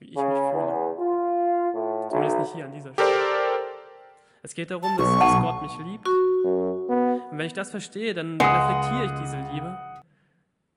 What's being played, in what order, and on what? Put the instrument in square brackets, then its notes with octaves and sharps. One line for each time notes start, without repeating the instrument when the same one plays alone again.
[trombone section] C#3
E2
F4
A2
B1
[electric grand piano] G4 A4 A#4 C5 D5
[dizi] A5
[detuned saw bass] B1 [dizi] C#6
[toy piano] F#5 A5
[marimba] F#4 C#6
[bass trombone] F#2
B3
[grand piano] C#2 [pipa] G#3 [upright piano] F#5 D#6